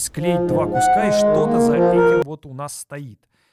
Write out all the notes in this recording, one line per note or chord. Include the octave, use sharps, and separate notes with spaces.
F3
G#2
E2
F#5
G#3
D#3
A#3
F3
A#4